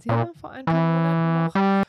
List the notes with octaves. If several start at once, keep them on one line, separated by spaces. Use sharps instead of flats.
A#2
E3
G3